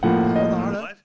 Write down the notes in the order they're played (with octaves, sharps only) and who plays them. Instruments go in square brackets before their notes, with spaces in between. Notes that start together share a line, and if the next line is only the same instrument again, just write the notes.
[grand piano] A2 F3 A#3 F#5
D#5